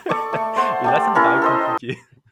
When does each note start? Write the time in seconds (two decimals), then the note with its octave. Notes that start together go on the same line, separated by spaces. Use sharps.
0.09 A4 D5 C#6
0.33 A3
0.56 C5 F#5 A5 C6
0.84 A3 G4 D5
1.15 C#4 E4 A#4 C#5
1.42 A4 C5 D#5